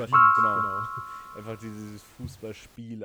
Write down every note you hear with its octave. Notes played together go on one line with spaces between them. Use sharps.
C6 C#6 E6 F6